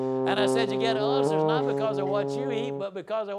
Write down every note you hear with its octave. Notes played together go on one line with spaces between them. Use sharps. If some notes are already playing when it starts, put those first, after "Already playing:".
Already playing: C3
C3
C3
C#3
D#3
C#3
C#3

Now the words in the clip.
And I said, you get ulcers not because of what you eat, but because of